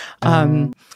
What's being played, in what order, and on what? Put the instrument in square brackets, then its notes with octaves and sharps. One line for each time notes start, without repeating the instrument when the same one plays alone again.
[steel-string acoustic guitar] B2